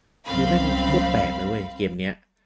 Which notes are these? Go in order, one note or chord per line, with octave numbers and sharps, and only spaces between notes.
C2 F#2 C4 F5 B5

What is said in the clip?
คือแม่งโคตรแปลกเลยเว้ยเกมเนี้ย